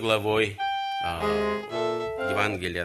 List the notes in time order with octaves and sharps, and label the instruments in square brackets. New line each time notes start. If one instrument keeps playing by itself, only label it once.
[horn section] G5
[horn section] C3 G#3 [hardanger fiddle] G#4
[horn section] A#2 [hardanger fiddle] A4 E5
[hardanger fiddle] C4 [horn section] F5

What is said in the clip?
главой э, Евангелия